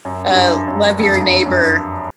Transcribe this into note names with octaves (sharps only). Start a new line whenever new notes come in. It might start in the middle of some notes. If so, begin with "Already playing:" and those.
F#2
G2
F#2
F#2
F2
F#2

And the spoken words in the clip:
uh, love your neighbor